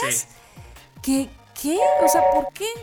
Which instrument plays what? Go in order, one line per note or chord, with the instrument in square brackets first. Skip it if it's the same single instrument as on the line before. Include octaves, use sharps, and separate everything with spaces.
[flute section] C#5 D5 F#5 A#5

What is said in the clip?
Sí. ¿Qué? ¿Qué? O sea, ¿por qué?